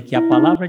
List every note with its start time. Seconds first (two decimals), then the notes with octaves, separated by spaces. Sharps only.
0.15 E4
0.32 D#4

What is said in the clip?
que a palavra